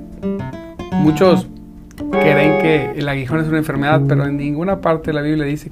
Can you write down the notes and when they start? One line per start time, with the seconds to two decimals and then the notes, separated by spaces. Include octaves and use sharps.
0.23 G3
0.39 C3
0.53 E4
0.79 F4
0.92 F#3
1.07 D3
1.25 F#3
2.13 G3 G#4 C#5 F#5
3.92 C#3